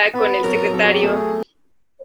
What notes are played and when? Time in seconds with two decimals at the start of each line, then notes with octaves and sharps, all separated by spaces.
0.14 B3 B4
0.44 F#3 A#4
0.73 F#3 A4
0.84 F#4
0.94 G4
1.03 A3 G#4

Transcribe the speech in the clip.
con el secretario?